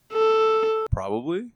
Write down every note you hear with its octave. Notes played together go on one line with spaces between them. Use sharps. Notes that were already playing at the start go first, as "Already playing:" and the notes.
A4